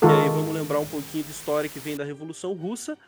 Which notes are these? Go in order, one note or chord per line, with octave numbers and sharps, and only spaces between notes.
D#3 G#3 F4 F#4 A4